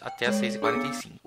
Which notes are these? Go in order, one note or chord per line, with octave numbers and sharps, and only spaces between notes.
G5
G#3 A4 C#5
D4 G#4 D6 E6 A6 C#7
B3